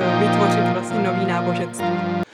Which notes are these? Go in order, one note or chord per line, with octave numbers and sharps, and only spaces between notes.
A#2 F3 D#4 G4
A#2 F3
G2 F3 F4 A#4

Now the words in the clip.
vytvořit vlastně nový náboženství?